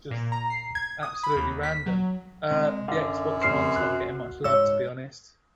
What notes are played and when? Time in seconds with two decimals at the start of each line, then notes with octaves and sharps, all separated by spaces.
0.11 A#2
0.32 A#5
0.50 C7
0.75 G#6
1.03 D#6
1.23 B5
1.36 D#2
1.63 B6
1.86 F#3
2.51 C3 G#3
2.88 F#2 D3 F5
3.42 F1 C5 F6 C7
3.76 F#4 F#6
4.44 G#2 C#5 E6